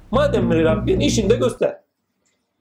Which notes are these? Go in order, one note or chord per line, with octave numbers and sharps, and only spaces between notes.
B1
B3
A#2 A#3
B1 G#3
A#2 G3
A#2 G#3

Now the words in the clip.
Madem Rabbin işinde göster.